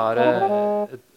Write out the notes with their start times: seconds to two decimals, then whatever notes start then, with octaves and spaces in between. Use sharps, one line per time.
0.17 A#3
0.25 D#4
0.33 F#3
0.41 G4
0.48 G#3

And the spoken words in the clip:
er eh, et,